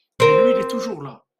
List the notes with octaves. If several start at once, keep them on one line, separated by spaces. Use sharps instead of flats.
C4 A#4